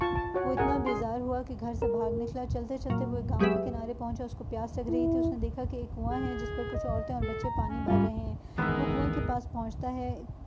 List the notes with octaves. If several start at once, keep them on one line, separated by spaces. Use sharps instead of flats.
F4 A5 C#6
A5
F#4 C#5 F#5
C#4 G#4 A#4 F#5 G#5
G#4 C6
A#4
A#2 F#3 A#3
F#3 G#3 G4 G#4 B4 E5
E4
G#4
D#5
A4
A#5
C#4
G#2 G3 C#4 F4
E2 D#3 G#3 B3 D#4 G#4 A#4 E5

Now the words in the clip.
وہ اتنا بیزار ہوا کہ گھر سے بھاگ نکلا۔ چلتے چلتے وہ ایک گاؤں کے کنارے پہنچا، اس کو پیاس لگ رہی تھی۔ اس نے دیکھا کہ ایک کنواں ہے جس پر کچھ عورتیں اور بچے پانی بھر رہے ہیں۔ وہ کنویں کے پاس پہنچتا ہے،